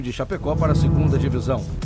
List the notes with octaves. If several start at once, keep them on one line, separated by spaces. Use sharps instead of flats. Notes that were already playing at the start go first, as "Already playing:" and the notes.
F#1 C2 A2 D3 E3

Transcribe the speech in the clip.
de Chapecó para a segunda divisão.